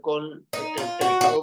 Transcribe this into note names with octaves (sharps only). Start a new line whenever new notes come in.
D#4
F4
F#4
F#4